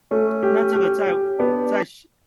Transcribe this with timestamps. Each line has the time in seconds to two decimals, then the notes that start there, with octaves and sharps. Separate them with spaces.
0.11 A3 C#4
0.43 G4
0.76 G4
1.07 G4
1.39 B3 D4